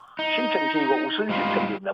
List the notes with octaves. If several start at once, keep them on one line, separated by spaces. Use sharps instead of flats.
D#4
G#2 G3 F4